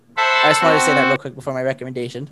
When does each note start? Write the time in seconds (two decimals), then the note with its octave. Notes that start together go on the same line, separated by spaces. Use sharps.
0.17 A4 C5 E5 F#5 A5 B5
0.61 C4 F#4